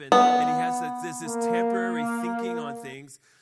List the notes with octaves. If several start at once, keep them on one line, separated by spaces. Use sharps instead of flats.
B3
A#3